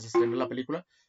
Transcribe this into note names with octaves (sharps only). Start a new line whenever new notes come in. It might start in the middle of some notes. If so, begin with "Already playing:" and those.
F4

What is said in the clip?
se estrene la película